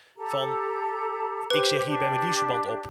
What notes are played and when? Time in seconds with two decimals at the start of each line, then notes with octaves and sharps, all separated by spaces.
0.17 G4 A4 A#5
1.50 G4 B4 C5 D6
1.87 D4 G4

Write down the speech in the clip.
van... Ik zeg hier bij mijn dienstverband op.